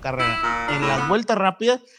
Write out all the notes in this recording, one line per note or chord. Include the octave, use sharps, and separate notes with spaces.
E4
A#2
D4
A2
B3